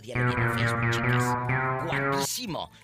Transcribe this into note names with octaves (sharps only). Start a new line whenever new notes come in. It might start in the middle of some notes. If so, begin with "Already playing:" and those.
B2
A#2
A#2
A#2
B2
C3
C#3